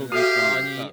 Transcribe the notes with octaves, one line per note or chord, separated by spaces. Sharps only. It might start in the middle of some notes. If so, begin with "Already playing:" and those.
F#4 G4 A4 E5 F5